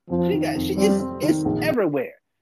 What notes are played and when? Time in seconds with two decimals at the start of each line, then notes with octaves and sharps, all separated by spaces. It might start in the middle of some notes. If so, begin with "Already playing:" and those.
0.09 F2 F3
0.32 D#3
0.55 F2
0.77 G3 C4
1.00 C4
1.22 D#3
1.45 A#1